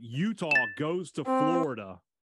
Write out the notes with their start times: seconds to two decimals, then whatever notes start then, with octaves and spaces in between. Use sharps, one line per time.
0.51 A6 E7
1.27 C4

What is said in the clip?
Utah goes to Florida,